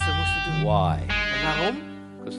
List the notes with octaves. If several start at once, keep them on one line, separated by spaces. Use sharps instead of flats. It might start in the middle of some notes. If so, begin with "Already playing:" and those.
Already playing: F2 G4
G1
G1
D#3
F2
G1
G#1 G#3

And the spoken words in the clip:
ze moesten doen. Why? En waarom? Because